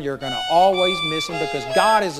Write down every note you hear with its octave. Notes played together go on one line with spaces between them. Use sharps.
F#5
D6
G#4 F5
E5 G#6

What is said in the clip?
you're going to always miss Him because God is